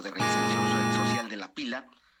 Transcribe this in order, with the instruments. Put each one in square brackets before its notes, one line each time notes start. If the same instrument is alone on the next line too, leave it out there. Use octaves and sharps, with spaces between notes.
[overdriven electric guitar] A#2 G#3 [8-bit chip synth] G#5 D6 A#6